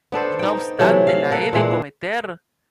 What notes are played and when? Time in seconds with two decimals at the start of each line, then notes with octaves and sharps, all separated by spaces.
0.12 B3 D4 A4 C5
0.39 D#4 G5
0.79 C3 E3 F#3 A3
1.07 F5
1.31 A#3 A4 F#5
1.53 A#2 E3 G#3 D4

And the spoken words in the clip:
y no obstante la he de cometer.